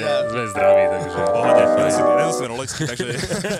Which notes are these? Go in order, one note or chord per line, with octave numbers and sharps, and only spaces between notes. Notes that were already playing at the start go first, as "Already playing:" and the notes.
D5
D3 G4
G2 F3
G2 D#3 B3 D#5
F#3 G#3 D5